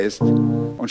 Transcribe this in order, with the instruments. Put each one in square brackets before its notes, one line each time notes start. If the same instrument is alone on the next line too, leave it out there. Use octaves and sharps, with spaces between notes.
[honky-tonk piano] A#2 D3